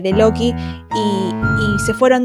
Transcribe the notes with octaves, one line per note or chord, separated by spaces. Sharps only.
E2
A2 A#5
G1 A#2 C#3 F6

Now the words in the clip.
de Loki. Y, y se fueron